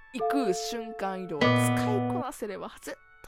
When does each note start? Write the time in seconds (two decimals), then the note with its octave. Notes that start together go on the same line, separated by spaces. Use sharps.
0.20 A4 F5
1.41 A#2 B3 D#5 D6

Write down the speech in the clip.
く瞬間移動は使いこなせれば、絶対